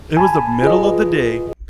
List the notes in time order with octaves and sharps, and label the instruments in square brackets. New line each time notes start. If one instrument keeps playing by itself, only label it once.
[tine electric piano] G#5 A5 B5
F4 G#4 B4 D#5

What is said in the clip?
It was the middle of the day.